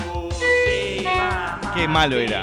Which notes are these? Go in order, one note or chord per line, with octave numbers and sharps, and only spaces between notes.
B4
F#4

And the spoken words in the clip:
Te va mal, Qué malo era.